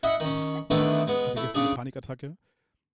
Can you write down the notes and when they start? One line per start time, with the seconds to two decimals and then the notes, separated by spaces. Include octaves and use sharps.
0.03 E4 D#5 E5 F#5
0.20 D#3 C#4
0.70 D3 D#3 A3 B3 D4 E4
1.07 G#3 B3
1.36 A3 E4
1.55 C#3 D4 G#4